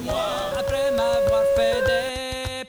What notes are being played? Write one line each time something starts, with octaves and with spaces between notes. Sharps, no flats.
D#5
E5
D#5
D5
C#5
B4
C5